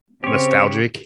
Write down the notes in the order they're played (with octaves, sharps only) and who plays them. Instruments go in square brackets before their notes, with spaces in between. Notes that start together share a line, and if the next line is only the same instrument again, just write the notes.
[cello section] C#3 [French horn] C4 [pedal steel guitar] G4 C#5 [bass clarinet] C5